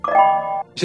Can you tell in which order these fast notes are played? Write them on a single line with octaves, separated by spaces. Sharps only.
D6 D5 D#5 G5 B5